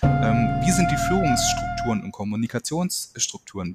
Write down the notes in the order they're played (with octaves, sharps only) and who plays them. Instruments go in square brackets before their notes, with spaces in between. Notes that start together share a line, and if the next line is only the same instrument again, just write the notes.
[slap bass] D#1 C#3 B3 [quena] F5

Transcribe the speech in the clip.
Ähm, wie sind die Führungsstrukturen und Kommunikationsstrukturen?